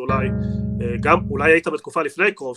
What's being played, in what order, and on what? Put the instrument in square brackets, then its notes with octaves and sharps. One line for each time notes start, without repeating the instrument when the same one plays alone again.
[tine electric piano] D2 G#2 B2 F#3 G#3